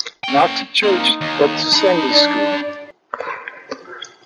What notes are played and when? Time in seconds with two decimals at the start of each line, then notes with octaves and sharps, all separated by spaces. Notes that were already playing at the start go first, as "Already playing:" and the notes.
0.24 C#4 G5
0.83 A#3 C4 D#4
1.21 D#2
1.73 D4 B5
2.10 D5